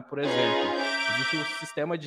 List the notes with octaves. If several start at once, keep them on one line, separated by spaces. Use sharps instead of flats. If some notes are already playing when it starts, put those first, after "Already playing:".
C#4 D#4 F4 G#4 B4 C#5
E5 A#5 D6 G6 D7